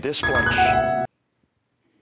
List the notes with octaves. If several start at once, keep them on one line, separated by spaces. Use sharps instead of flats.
G#6
G#6
F#6
F#5
E5
F#5